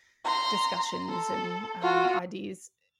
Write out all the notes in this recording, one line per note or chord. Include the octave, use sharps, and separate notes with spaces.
A#5 C6
A4
F4 F#4